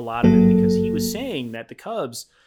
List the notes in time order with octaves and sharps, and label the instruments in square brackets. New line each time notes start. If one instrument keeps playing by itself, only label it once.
[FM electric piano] G#1 G2 F#3 A#3 A4